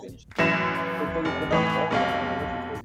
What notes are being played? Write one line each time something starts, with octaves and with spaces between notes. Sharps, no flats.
A1 F#2 E3 E4 A#6 E7
F1
A2 E3 D#4
F1 B1 F5